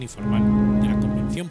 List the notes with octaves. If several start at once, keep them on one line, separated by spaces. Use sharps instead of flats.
A1 D2 C3 G#3